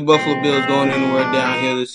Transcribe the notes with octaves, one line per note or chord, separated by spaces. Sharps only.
A#2 F3 G#3 B3 C4
C4
C#4
D4
D#4